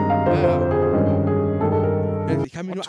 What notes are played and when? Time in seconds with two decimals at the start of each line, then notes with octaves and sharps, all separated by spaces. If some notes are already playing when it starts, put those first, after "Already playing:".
Already playing: G2 D#3 G#3 C4 A#5
0.10 F5
0.26 F2 D3 F3 C5
0.44 C5
0.61 C5
0.71 G#4
0.82 G#4
0.93 G2 D#3 G#3 C#4
1.27 G#4
1.60 G2 D#3 G#3 A4
1.72 A4
1.83 A#4
2.28 C#3 E3